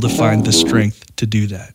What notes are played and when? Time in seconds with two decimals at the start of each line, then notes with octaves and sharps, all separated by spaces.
0.04 D#1
0.18 D#3
0.38 D#1
0.53 E2
0.66 C2